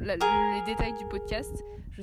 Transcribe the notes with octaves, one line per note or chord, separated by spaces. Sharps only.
G#4 A#4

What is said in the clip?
les détails du podcast. Je